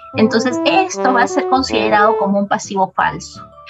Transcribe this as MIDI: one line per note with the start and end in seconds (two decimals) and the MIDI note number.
0.14 0.49 60
0.50 0.81 64
0.95 1.28 55
1.29 1.57 66
1.69 1.96 45
1.98 2.26 69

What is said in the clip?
entonces esto va a ser considerado como un pasivo falso,